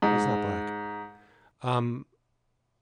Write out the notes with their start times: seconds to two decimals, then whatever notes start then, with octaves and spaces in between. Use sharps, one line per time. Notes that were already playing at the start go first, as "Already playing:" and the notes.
0.02 G#2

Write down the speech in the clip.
He's not black. Um.